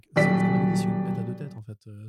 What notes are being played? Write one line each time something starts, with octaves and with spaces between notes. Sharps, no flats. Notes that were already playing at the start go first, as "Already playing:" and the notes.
D#1 F#3 D5 B6